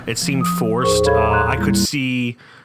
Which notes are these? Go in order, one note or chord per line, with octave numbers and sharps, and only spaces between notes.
F3
D#6
D#2 A2 G#4 A#4 C5 C#6
A4 C#5 F5 B5 G#6
A#5 C6 F#6
G3 A#3 E4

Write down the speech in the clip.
it seemed forced. Uh, I could see